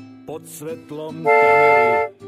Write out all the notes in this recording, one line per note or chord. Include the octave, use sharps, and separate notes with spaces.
A4 D5 F5 A5